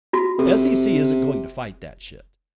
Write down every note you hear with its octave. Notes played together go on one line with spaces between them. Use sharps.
F4 F#4
C3 A4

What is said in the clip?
SEC isn't going to fight that shit.